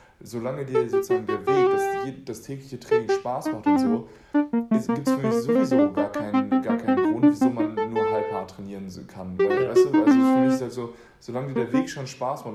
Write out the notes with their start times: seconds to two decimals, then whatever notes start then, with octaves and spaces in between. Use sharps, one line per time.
0.75 A4
0.93 G4
1.10 F#4
1.28 F#4
1.47 G4
1.57 F#4
1.67 G4
2.91 A4
3.09 G4
3.45 D#4
3.66 D4
3.76 C4
3.87 A#3
4.34 D4
4.53 A#3
4.71 A3
4.89 A#3
5.07 C4
5.24 A3
5.31 A#3
5.48 A#3
5.55 C4
5.71 C4
5.79 D4
5.97 D4
6.15 D4
6.34 C4
6.52 C4
6.69 A#3
6.88 C4
6.97 F#4
7.05 D#4
7.23 D4
7.41 C4
7.59 D#4
7.77 A4
7.95 A4
9.39 G4
9.50 F#4
9.57 G4
9.76 F#4
9.94 D#4
10.07 D4
10.11 C4
11.56 A#3
11.74 C4